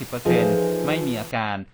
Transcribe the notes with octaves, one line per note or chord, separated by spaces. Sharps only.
E3 F3 D#4 F4 G#4 A4